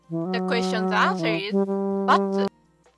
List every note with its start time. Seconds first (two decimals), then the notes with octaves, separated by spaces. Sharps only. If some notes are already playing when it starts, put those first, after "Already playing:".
0.09 E3
0.25 F#3
1.19 E3
1.50 G3
1.67 G3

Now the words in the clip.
the question's answer is ×